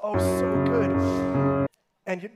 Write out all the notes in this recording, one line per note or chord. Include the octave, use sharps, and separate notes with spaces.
F#2
C#3
F#2
C#3